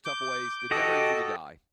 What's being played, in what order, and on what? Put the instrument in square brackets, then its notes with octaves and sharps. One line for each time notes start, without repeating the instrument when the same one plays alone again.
[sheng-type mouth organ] D6 G6
[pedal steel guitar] F#4 G4 D#5 [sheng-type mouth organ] A4